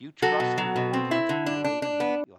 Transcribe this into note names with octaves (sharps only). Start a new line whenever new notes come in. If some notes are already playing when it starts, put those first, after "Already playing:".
F#3 F#4 A4
B2
F#3
B2
C4
E4
D3
D4
D4
D4
B3